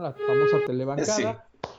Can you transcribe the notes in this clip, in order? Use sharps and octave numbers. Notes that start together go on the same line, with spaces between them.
G#4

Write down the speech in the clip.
La famosa telebancada.